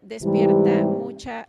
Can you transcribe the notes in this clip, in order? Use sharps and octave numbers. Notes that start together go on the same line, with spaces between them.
G#2 C3 E3 G3 G4